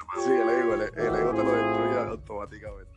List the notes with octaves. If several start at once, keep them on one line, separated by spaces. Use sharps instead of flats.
F4 G4 C#5
G#1 D#3 E3 F#4 G4 E5
A2 C4 E4 F4 G#4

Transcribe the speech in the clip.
sí, el ego, el, el ego te lo destruye automáticamente.